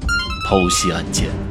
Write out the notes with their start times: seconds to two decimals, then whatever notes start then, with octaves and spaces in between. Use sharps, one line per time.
0.09 F6
0.19 C6
0.30 E6
0.41 E6
0.51 D#6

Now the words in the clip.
剖析案件，